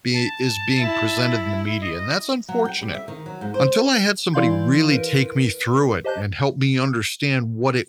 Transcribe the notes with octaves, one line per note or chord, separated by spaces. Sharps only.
A5
E4
D#5
F#3
G5
G3
E5
D#3
F#3
G#2
C5
E3 E4 D5 F5 C6 G6
A#4 B4
G4 C5 D#5 A5 F#6 G6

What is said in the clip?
be, is being presented in the media. And that's unfortunate. Until I had somebody really take me through it and help me understand what it